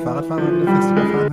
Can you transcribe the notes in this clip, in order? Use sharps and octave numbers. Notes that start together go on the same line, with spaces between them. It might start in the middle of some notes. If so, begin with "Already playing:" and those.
Already playing: E3
F3
G3
G#3